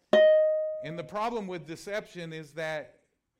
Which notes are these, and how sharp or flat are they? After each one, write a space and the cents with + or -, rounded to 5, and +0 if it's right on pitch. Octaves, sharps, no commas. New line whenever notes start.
D#5 +0